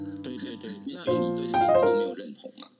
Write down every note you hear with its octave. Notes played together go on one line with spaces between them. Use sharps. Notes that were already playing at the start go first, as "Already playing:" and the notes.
Already playing: G2 D#3
A#2 F3 C5
G5
F5
D#5
C5
A#4